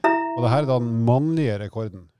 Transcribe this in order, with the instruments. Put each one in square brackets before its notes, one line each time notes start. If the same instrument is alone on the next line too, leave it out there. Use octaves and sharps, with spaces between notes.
[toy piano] E4 E5 A#5